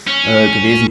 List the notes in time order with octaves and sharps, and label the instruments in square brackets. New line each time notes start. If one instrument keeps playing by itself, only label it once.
[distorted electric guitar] C#4